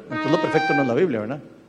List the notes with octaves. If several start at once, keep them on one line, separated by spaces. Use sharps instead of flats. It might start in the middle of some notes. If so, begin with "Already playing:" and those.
D#4
G5